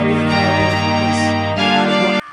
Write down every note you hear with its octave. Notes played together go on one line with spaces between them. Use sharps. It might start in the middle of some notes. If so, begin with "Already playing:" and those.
Already playing: G2 D#3 A#3 D#4
G5 A#5
D3 G3 A#3 D4 F4 F5 G#5
D5 F5